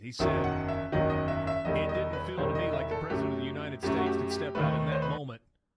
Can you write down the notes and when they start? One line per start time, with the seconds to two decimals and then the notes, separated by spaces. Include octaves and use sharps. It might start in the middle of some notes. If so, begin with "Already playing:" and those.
0.19 F#1 E2 D#3 F#3 E5
0.44 F#5
0.68 E5
0.92 F#1 E2 D#3 F#3 D#5
1.10 D#5
1.28 E5
1.47 E5
1.65 E1 E2 D#3 G3 D#5
1.89 D#5
2.13 B4
2.38 E1 E2 D#3 G3 C5
2.55 D#5
2.73 E5
2.91 A4
3.10 F#2 F#3 A3 G4
3.83 F#2 F#3 A3 G4
3.96 F#4
4.06 G4
4.31 G4
4.55 D#2 D#3 A3 B4
4.92 C5
5.02 B4